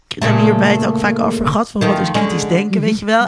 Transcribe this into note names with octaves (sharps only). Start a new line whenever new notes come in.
A#2 C#3 A3
D#3 F3 A3
D3 G#3 C#4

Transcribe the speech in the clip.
Daar hebben we hierbij het ook vaak over gehad. Van wat is kritisch denken, weet je wel.